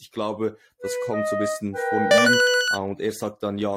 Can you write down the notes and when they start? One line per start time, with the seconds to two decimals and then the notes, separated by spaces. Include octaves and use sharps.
0.81 B4
1.12 D#5
1.74 A#4 B4 G5
2.11 D5
2.26 B4 F#6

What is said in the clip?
Ich glaube, das kommt so ein bisschen von ihm äh, und er sagt dann, ja,